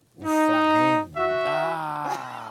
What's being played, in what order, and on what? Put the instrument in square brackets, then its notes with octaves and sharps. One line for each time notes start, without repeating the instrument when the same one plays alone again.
[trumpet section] D#4
F#4 E5